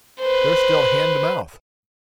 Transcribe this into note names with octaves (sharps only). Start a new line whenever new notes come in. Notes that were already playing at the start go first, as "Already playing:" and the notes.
B4 C5